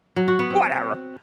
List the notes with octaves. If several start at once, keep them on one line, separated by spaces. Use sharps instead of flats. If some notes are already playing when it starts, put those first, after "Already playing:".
F#3
F#4
B3
C4